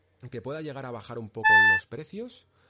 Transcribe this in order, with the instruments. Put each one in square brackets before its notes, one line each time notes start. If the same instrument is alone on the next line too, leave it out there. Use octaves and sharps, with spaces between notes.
[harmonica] A5